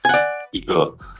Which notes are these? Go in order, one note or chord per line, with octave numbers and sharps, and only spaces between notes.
D5 F#5 G#5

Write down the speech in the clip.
一个